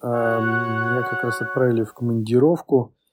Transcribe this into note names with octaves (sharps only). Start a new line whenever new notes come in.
F#4 C#5 F#5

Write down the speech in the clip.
А меня как раз отправили в командировку,